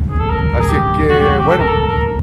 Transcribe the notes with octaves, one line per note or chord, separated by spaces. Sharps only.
G#4
A4
A#4
G#4
G4
F#4
G4
F#4
G4
A4
A#4
A4
A#4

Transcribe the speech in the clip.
Así es que, bueno,